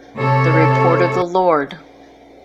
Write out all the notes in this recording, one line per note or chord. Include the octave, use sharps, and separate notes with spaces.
C3 A4 C#5